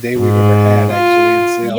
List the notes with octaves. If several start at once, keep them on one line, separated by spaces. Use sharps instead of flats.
G#2
F4